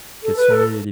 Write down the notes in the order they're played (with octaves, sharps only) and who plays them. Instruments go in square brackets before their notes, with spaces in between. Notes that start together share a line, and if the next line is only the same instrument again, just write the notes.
[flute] A4
B4
A4